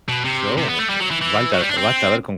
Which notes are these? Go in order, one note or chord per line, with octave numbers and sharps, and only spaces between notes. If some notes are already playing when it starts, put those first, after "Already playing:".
B2
C3
C3
B3
A3
G3
F#3
E3
E3
F#3
G3
D4
C4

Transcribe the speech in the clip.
yo, basta, basta ver con